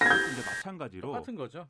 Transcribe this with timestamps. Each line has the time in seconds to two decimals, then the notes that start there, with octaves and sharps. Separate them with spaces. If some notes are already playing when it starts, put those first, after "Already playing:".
0.01 A#6
0.06 G#6
0.10 G6